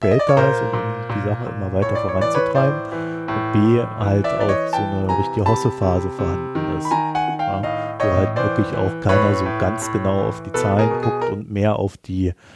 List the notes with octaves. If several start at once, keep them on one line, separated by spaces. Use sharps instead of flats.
E5
D#5
D5
C#5
A#2 A#4 C5
A#2
A#2
A#2
A2 C#5
D5
C#5
E3 D5
B4 C#5
A2 C5 D5
E3
A2
A2
E3
D5 E5
E3 D5
C#5 D#5
E3 G5 A5
C3 G#5 A#5
C3 A5 B5
C3
C3
D#3
B5
D#3 G#5 A#5
F#5 G#5
D#3
F5 G5
A2 D#5 F5
A2 C#5 D#5
E3 C5 D5
E3
A2 B4 C#5
A2
A2
E3
B2 A4 B4
G#4 A#4
B2
G#4
A#4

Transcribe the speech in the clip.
Geld da ist, um die Sache immer weiter voranzutreiben und B, halt auch so eine richtige Hossephase vorhanden ist. Ja, wo halt mhm. wirklich auch keiner so ganz genau auf die Zahlen guckt und mehr auf die